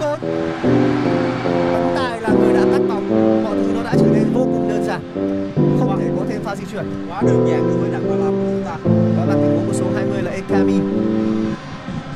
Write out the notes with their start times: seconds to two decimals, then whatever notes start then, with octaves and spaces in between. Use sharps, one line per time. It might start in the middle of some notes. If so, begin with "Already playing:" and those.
Already playing: B2
0.22 E2
0.63 F2 B2 B3 D4 G4
1.04 F2
1.45 F2
2.27 B2 G3 C4 E4 G4
3.09 A2
3.50 G2
3.92 E2 D3 F3 A3 C4 G4
4.33 F2
5.15 G2
5.56 F2 D3 G3 B3 F4 B4
6.80 G2
7.21 B2 E3 B3 E4 A4 C5
7.62 F3
8.03 G3
8.85 A2 E3 F3 A3
9.26 D3
9.67 C3
10.49 G2 G3 D4 G4 B4
10.91 A2